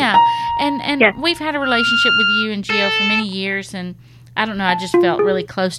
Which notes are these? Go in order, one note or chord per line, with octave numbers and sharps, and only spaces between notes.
A#5
F6
A4
A5
F4
G#4